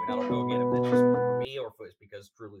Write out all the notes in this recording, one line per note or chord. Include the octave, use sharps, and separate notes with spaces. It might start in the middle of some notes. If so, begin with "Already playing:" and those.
Already playing: B5
B3
B2
B3
B2
B3
B3